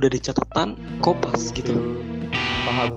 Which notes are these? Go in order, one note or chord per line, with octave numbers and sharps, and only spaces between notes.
E3 A#3 E4
B2 G4 G5 C#6